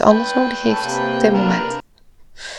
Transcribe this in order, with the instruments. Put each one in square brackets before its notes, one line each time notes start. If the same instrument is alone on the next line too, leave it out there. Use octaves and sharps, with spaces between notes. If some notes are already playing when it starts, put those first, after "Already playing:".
[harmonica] B4 G5
[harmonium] C#4 A4 A5
C3 A#3
[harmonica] D4 A#4 B4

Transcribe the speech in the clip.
anders nodig heeft op dit moment.